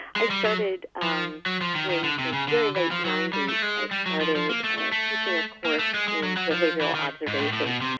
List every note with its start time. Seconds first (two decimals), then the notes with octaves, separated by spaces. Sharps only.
0.16 G#3
0.31 G3
0.45 F#3
1.02 F3
1.46 F#3
1.61 F3
1.75 D#3
1.89 D#3
2.03 D3
2.19 C3
2.33 C#3
2.48 D3
2.76 E3
2.91 F3
3.05 F#3
3.33 G3
3.49 A3
3.62 G#3
3.91 G3
4.06 F#3
4.20 F3
4.36 F3
4.49 A#3
4.64 A3
4.78 A3
4.92 A3
5.65 A#3
5.79 A3
5.94 G#3
6.08 G#3
6.23 F#3
6.37 F#3
6.51 F3
6.81 E3
6.95 D#3
7.27 G#2
7.39 A2
7.53 A2
7.66 B2
7.82 C3